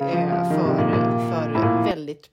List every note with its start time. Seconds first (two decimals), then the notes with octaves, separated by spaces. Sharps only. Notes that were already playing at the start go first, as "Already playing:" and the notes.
Already playing: C#3
0.13 F3
0.32 F3
0.50 D#3
0.65 C3
0.78 A#2
0.93 A#2
1.55 A2
1.62 A#2